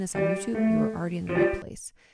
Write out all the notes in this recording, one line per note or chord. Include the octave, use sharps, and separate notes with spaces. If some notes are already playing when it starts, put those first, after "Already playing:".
G3
A3
F3
G3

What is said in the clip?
this on YouTube, you are already in the right place